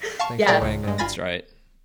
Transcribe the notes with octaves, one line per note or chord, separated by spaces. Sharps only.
F5 A5 C#6
G#4 A#4 D5 G5
C#2
G2 G#3
G1 F4 G#5 B5 A6 A#6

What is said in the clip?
thanks yes. for weighing in. That's right.